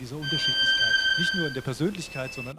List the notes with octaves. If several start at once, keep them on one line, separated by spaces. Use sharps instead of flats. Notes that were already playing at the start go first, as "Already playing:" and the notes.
G6
E7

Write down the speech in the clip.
dieser Unterschiedlichkeit. Nicht nur in der Persönlichkeit, sondern